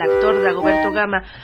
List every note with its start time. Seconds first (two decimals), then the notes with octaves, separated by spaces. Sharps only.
0.02 G4 B4
0.61 D#4 D#5 G5